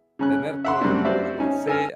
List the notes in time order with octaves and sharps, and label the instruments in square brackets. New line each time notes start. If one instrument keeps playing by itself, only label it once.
[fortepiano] C#3 C#4 F#6
E5 F#5 C6
F#2 G3 A3 C4 D4 F#4
F#4 G4 C5 D5 E5
C#4 D#4
A4 G#5 F6